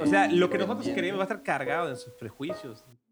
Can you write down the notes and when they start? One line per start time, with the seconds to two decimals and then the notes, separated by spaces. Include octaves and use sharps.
0.05 D4
0.51 C5
0.85 C#4
1.66 B4
2.50 D#5